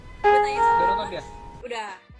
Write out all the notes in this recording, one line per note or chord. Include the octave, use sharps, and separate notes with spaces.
G#4
A#4